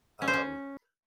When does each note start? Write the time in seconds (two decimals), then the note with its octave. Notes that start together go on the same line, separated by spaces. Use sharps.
0.22 C#4
0.28 C5
0.33 C#4